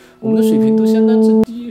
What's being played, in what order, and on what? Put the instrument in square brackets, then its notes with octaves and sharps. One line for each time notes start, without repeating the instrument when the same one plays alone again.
[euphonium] A3